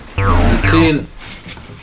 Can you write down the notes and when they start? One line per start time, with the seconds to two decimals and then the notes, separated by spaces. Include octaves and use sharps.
0.18 G2
0.30 F2
0.64 G2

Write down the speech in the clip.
נתחיל.